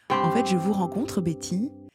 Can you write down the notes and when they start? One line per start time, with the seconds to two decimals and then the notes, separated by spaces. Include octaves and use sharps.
0.10 G2 C4 G4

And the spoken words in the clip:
en fait, je vous rencontre, Betty,